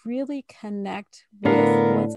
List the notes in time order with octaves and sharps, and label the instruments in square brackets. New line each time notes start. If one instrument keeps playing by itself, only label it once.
[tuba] A2 [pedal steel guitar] D3 B3 F5 [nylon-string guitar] D4 [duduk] A#4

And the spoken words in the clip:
really connect with what's